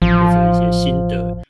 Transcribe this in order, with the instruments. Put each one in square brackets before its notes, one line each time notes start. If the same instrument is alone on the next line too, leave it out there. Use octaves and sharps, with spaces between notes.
[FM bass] A1 [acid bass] F3